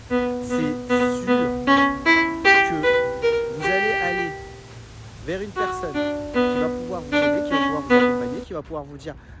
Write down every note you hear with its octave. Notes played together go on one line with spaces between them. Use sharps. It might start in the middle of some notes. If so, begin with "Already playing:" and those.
B3
B3
B3
B3
C#4
E4
G4
B4
A#4
G4
F#4
D4
B3
D4
C#4
B3